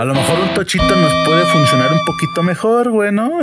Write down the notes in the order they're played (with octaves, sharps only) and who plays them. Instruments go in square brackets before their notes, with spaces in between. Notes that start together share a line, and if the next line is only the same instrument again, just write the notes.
[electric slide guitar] F2 C4 E4
[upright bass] E3 C4 [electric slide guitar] D#5 [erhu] D6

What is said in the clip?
A lo mejor un tochito nos puede funcionar un poquito mejor, güey, ¿no?